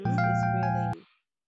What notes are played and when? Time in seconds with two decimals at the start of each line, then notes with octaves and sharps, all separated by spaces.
0.05 A#2 F3 G#3 G5
0.18 F5
0.24 G5
0.43 G5
0.63 G#5